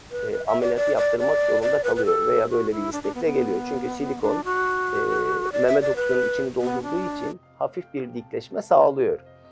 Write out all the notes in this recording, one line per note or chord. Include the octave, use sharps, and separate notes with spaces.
B4
B4
E5
D5
D5
D5
D5
D5
B4
B4
A4
F#4
E4
D4
D4
B3
B3
D4
F#4
D5
E5
D5
B4
B3
D4